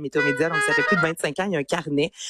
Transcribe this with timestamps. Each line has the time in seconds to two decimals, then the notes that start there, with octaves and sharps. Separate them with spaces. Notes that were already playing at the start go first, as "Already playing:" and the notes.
0.18 B4
0.53 G#4
0.70 A#4
0.79 B4
0.87 D#5
0.97 F5